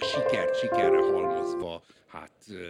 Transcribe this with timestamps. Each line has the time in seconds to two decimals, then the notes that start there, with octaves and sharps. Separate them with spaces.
0.02 C5
0.14 D5
0.26 C5
0.72 F4
0.83 G4
1.23 F4